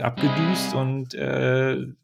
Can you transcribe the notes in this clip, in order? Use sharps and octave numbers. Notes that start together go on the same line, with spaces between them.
G3 C4 E4 G#4 D#5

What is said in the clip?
abgedüst und äh,